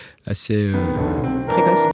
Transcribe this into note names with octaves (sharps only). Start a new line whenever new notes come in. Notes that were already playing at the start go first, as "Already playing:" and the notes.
D#3 B3
B1 D3
C4
E3 D4 A#4